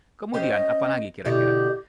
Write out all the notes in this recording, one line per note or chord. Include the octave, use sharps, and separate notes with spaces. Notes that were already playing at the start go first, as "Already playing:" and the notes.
C#4 G4 C5 D#5
B2 D3 E4 G4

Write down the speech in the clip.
Kemudian, apalagi kira-kira?